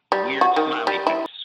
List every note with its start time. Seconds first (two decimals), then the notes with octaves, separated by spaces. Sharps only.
0.12 G3
0.41 F#4
0.56 D#3
0.87 G3
1.07 E4